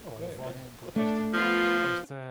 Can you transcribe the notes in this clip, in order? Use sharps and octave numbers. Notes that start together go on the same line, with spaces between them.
A3 D4
F3 B3 F4